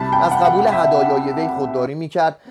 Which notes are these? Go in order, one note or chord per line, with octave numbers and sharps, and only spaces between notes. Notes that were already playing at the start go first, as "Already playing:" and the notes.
Already playing: C2 C3 G3 A5 B5
G5
F#5
F#5
F#5
E5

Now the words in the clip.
از قبول هدایای وی خودداری می‌کرد.